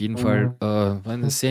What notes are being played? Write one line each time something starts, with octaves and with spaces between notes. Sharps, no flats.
B2
C#3